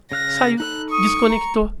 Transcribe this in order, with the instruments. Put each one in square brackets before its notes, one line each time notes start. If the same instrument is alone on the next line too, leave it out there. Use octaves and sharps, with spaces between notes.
[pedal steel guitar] C#3 F5 F#6 [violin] A#6
[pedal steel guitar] D#4 A4 B5 [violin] F#6
[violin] C#6 [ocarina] D#6
[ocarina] A#5